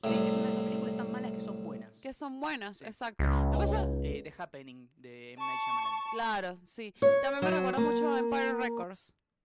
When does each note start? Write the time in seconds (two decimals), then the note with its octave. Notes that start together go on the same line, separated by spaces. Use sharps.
0.04 C2 A2
3.19 C#2
5.38 A5 C#6
7.02 C#5
7.42 F#3
7.77 A#3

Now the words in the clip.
Sí, es una de esas películas tan malas que son buenas. Que son buenas, Sí. exacto. Como pasa- eh, The Happening de M. Night Shyamalan. Claro, sí. También me recuerda mucho a Empire Records.